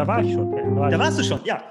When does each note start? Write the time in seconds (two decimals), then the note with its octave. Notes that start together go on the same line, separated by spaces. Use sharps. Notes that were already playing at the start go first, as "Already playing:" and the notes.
Already playing: G#2 G3 C4
0.17 F4
0.53 G#4
0.64 G#2 G3 C4 G4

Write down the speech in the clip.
Da war dann, ich schon. Äh, Da war da ich warst du schon, ja.